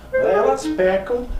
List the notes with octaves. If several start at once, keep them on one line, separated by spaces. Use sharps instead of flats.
C5
A4
G#4
A4
D#4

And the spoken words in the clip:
né, elas pecam